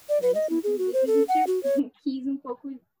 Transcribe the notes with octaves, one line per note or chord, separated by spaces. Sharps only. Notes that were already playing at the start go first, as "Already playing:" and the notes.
D5
B4
D#5
E4
G#4
F#4
C5
A4
F#5
F#4
C#5